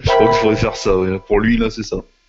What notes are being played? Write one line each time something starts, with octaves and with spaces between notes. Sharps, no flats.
A#4 C5 E5 G5 B5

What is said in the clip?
Je crois qu'il faudrait faire ça. Ouais. Pour lui, là, c'est ça.